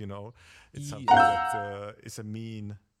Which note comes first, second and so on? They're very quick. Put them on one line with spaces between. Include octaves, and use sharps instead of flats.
A#5 F#5 F5 G6 E6